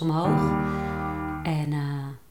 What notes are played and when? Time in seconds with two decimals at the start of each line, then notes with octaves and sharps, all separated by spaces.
0.25 D#2 G3